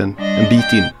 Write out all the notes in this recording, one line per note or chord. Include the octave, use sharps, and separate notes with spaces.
G3 D4 D#5
G5